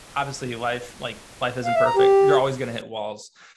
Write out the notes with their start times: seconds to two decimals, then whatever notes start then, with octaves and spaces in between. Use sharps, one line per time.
1.65 F5
1.75 E5
1.86 A#5
1.96 G4